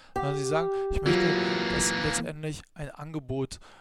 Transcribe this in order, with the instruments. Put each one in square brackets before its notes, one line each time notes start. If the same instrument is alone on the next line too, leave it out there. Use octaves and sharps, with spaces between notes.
[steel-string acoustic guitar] G4
[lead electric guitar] E3 A#3 [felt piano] F#3 F4